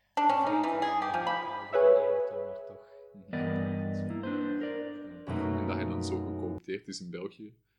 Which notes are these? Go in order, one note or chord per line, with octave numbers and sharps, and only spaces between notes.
D4
C#4
D#4
E3
G#4
G4
F3
B5
G#4 B4 C#5 E5
G2 E3 B3 A#4 D5 D#5
A#3 E4
D4 B4 C5
A#4 D5
F#2 B2 F#3 A3 A#3 D#4